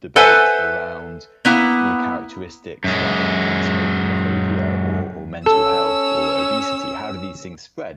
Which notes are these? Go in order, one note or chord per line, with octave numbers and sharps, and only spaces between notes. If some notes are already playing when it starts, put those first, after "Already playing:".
A4 B4 C5 E5 F#5 G#5
A#3 B3 E4
F#2 G#3
C#4 A4 E6